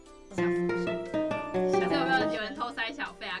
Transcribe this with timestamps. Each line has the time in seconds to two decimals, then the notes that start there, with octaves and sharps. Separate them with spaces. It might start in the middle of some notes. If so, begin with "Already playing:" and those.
0.38 F3
0.69 A#4
0.87 E5
1.14 D#4
1.31 D4
1.54 F#3
1.73 G4
1.90 E3
2.20 D#4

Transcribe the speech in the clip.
小服务生，小还是有没有有人偷塞小费啊？